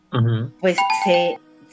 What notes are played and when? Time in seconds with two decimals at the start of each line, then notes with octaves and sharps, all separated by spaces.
0.78 G5 B5
0.90 A5
1.02 G5
1.14 G5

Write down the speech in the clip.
pues se